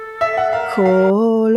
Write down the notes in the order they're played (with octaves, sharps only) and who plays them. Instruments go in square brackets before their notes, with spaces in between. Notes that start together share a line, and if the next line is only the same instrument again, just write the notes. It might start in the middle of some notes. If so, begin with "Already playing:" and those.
Already playing: [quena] A4
[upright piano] E5
F#5
[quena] A#4 [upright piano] F5
[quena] A4
[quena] A#4 [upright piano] F5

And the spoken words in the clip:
כל